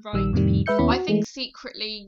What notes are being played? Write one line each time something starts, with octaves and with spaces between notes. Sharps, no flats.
A#1 D#3 G3 E6
F2 A2 C3 D#3 G3
G#3 B4 E5 G6 C#7
D#2 B3 C#4 E4 B5
F#4
E3 G#3 A3